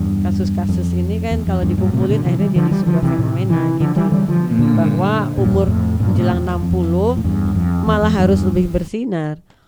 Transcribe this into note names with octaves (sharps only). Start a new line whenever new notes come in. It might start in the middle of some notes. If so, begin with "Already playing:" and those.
Already playing: E2 G2
F2
E2
F2
E2 G2
G2 A#2
A2 C3
A#2 D3
C3 E3
E3 G3
D3 F3
E3 G3
D3 F3
C3 E3
A2 C3
C3 E3
D3 F3
E3 G3
E3 G3
D3 F3
A#2 D3
G2 A#2
E2
F2
F2 A2
G2 A#2
A2 C3
E2
F2
A2
E2 G2
F2
E2
F2
E2 G2